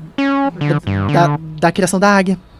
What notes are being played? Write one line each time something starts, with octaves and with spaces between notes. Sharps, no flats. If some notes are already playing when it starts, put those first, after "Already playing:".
C#4
D3
G2
D3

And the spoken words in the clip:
da, da, da criação da águia.